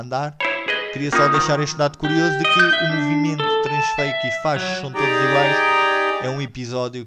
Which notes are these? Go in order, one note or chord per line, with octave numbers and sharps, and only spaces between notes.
E4 C5 C#5 B5
G#4 B4 D#5
A#3 C#4 D#4 F4 D#6
D#3
G4
D#5
G6
E5
D4
A4
A5
E5
F#3
D#4 G4 G#4 D5 G5 A#5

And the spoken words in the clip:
andar. Queria só deixar este dado curioso de que o movimento transfake e fachos são todos iguais. É um episódio